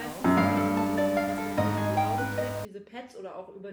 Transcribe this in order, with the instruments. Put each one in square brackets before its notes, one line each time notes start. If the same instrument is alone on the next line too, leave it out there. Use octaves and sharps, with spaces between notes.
[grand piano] F#2
[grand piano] G2 [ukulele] F5
[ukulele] A4
A5
D5
F5
A4
[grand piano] G#2 [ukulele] D#5
[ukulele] G#4
G5
B4
D#5